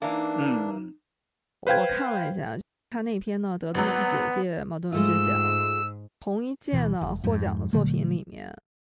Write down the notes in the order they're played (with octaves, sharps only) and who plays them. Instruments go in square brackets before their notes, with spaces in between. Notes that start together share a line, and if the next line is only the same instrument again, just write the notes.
[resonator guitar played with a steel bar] E3 A#3 [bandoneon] D4 [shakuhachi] D#4
[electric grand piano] B4 C5 F5 G5 G#6
[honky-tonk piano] G#1 F#3 [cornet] B3
[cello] G#2 [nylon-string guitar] G#3 A3 F4 [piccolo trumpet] E6
[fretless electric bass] D1 B2 E3
E1
F2 G#2
A#2 D3 F#3 A3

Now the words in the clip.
嗯，我看了一下，他那篇呢得的是第九届茅盾文学奖。同一届呢获奖的作品里面